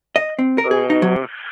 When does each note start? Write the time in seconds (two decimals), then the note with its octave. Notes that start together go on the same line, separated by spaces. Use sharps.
0.16 D#5
0.39 C4
0.58 A#4
0.71 G#4
0.90 D#4
1.02 F#3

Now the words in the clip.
Uh,